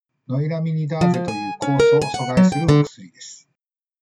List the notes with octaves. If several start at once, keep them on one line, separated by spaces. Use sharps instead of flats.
F3
F3
G#5
C#4
A#4
G#5
F#5
F#3
G5
D3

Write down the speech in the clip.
ノイラミニダーゼという酵素を阻害するお薬です。